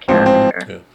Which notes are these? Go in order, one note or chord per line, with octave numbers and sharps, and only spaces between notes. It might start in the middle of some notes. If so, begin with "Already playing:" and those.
A1 G#2 F3 C4
C4